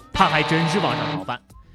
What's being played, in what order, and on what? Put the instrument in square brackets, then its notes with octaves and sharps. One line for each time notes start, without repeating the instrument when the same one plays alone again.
[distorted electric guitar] D#3 D4